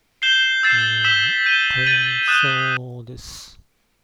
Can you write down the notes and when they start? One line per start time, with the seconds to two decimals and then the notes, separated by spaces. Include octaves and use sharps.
0.22 G6 C7 E7 G7
0.63 E6 A6 C7 E7
1.04 E6 B6 E7 G7
1.45 G6 D#7 G7
1.86 A6 D#7 F#7
2.28 D#6 F#6 A6 E7 G7